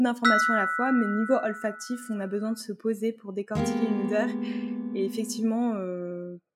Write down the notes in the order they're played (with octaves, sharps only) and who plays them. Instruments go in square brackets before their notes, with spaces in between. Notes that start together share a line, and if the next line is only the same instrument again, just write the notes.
[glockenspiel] E6 F#6 B6
[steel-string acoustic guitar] G#3 A#3 B3 G4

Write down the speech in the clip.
d'informations à la fois, mais niveau olfactif, on a besoin de se poser pour décortiquer une odeur. Et effectivement, euh,